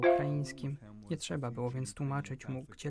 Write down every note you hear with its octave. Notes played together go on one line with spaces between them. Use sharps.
F4 C5 E5 F5